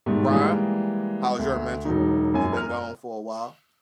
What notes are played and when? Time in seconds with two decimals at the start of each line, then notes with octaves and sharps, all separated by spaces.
0.06 G#2 B2 D#3 G3 A3
0.31 E3 G3 G#3 A#3
1.39 D2
1.85 E1 F#3 D#4
2.34 F#2 G#5
2.53 A#4 F6